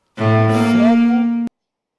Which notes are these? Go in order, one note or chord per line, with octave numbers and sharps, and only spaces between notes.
A2
A#3